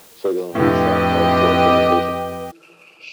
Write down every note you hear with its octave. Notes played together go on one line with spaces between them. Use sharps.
F2 A2 D3 G4 B4 D#5